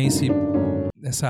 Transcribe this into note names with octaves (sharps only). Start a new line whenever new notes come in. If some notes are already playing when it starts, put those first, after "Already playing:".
G#1 F#2 D3 D#4
D4
G#1 F#2 D3 C#4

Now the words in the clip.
a esse, essa